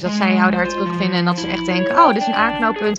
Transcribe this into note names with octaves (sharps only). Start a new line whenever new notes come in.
G#3
C5
F4
F3
E4
C#5
G5
D4
G#4